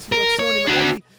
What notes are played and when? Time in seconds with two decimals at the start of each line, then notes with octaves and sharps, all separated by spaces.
0.12 A#4
0.39 C#5
0.67 D4 F#4